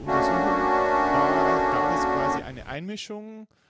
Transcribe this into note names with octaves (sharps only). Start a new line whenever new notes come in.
A3 A#3 C#4 D4 F#4